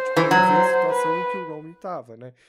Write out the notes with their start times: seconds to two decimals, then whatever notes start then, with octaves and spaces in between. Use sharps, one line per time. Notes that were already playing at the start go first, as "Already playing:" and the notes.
Already playing: C5
0.17 E3
0.31 F#3
0.47 C5
0.92 B4